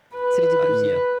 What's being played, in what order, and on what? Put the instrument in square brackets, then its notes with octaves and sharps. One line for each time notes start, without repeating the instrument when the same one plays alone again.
[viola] B4